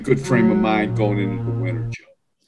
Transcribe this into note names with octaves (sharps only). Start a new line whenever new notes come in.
F#3
A#2